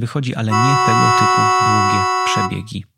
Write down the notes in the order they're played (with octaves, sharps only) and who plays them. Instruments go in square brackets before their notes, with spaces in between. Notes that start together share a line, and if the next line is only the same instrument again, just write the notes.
[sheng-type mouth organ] F#4 B5 E6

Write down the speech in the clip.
wychodzi, ale nie tego typu długie przebiegi